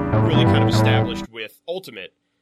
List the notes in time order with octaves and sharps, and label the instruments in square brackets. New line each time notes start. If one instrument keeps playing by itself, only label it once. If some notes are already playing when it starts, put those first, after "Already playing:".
Already playing: [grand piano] E2 C#3 G3 D4
[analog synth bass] A2
[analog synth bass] B2 [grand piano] E3 G3 B3
[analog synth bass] G2
A2
A2